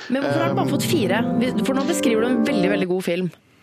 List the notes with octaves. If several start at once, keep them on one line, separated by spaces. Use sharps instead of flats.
C4
C3
G3
E3
A2
A2
B3
F3
G3
G3
G4
D4
C5
A3
G4
D4
F3
F3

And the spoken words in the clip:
Men hvorfor har han Um, bare fått fire? For nå beskriver du en veldig, veldig god film.